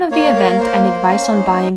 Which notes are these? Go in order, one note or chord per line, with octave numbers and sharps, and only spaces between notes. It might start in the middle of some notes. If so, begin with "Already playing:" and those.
A#3 C#5
A#3 A#4
A#3 C5
A#3
C#4
D#4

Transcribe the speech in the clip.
of the event and advice on buying